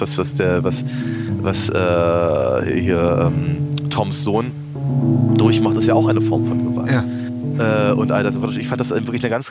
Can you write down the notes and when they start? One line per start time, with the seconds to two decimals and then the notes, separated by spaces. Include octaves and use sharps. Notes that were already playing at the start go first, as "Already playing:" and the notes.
Already playing: D3
0.21 C#3
0.47 B2
0.74 B2
1.00 A2
1.28 G2
1.55 G2
2.61 B2
3.08 C#3
3.15 D3
4.75 C#3
4.89 B2
5.01 A2
5.16 A2
5.29 A2
5.82 A2
6.35 B2
7.43 D3
7.69 B2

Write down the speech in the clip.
was, was der, was, was äh, hier ähm, Toms Sohn durchmacht, ist ja auch eine Form von Gewalt Ja. äh, und all das. Ich fand das wirklich eine ganz,